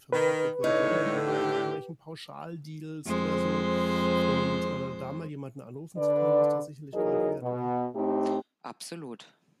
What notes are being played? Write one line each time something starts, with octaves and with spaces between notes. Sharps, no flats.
D#3 B4
A2 D3 D#4 C#5
G4
F2 G#3 C5
D3 B4 D5
E2 F#3 D#4 G#4 A#4 D#5
B2
A2 A3 C4 D#4 G4